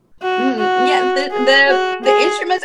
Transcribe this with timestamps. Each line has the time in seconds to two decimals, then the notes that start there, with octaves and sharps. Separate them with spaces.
0.22 F#4
0.59 F#4
1.31 G#4
1.68 F#4
2.04 G#4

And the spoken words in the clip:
Mm, yeah, the the the instruments.